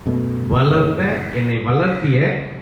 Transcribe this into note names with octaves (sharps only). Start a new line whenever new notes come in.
F#2 B2 A3 B3
F#1 A2 C#3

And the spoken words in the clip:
வளர்ந்த என்னை வளர்த்திய